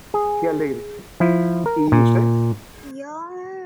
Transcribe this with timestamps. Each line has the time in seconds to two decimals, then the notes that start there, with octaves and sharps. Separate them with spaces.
0.14 G#4
1.20 F3 E4
1.66 A#4
1.92 A#2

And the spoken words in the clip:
qué alegre. ¿Y ustedes? Yo,